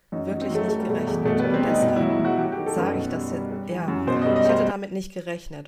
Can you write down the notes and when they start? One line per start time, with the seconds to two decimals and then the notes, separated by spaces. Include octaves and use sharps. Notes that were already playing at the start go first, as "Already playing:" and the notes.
0.12 F#2 D#4
0.27 D#4
0.31 F#3
0.41 C4
0.50 F#3 A3
0.68 G3 A3
0.79 G3
0.88 B2 A3
1.07 E2
1.25 B2 A3
1.39 B3
1.45 G3
1.54 C4
1.62 G3
1.68 D#4
1.81 B2 D#4
1.96 E4
2.00 F#3
2.10 E4
2.20 F#3
2.25 F#4
2.38 F#3 G4
2.52 G4
2.57 D#3
2.66 A4
2.76 F#2 B4
2.94 B2
3.13 G3
3.32 G3
3.51 G3
3.70 E3
3.88 F#2
4.07 B2 C5
4.22 D#5
4.26 G3
4.36 D#5
4.45 G3 C5